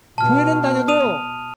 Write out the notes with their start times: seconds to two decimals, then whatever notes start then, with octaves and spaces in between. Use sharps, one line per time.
0.18 B2 A5 F6
0.88 D#6 D#7 F7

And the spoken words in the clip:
교회는 다녀도